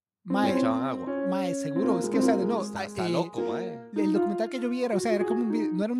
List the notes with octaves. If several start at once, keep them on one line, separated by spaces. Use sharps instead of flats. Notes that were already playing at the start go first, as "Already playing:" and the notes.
C4
C#4
C4
C#4
C4
A#3
G#3
C4
A#3
G#3
A#3
D#4
F4
F#4
F#4
G#4
F#4
D#4